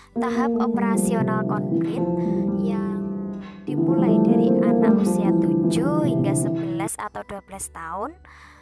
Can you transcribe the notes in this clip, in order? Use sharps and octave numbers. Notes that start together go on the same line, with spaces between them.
A#3
A#3
A3
G3
F3
C3
D3
E3
E3
F3
G3
F3
G3
D3
E3
F3
G3
A3
A#3
C4
A#3
A3
G3
F3
E3
D3
E3
D3
C3
C3
D3
E3